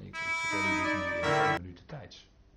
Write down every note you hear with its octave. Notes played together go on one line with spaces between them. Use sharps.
E4
D#4
D5
A2 D3 E4 A#4 E5